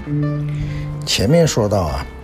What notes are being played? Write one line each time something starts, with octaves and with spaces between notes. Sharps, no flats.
D3